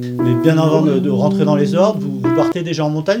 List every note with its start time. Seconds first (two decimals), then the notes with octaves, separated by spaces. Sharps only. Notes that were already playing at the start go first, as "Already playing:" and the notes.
Already playing: B2
0.19 E4
0.48 D3
0.78 F#3
1.07 G3
2.24 E4